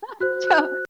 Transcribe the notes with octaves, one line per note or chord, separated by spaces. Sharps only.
F#4 C5 F#6
F#6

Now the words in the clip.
就